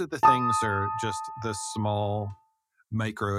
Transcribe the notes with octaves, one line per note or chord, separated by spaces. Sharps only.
A5 D#6